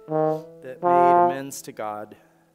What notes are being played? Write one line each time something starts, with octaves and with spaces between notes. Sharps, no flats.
D#3
F3